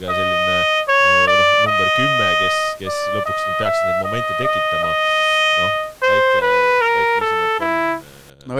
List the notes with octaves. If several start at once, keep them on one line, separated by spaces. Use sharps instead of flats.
D#5
C#5
D5
D#5
D5
D#5
E5
D#5
D#5
D#5
C5
B4
A#4
A4
E4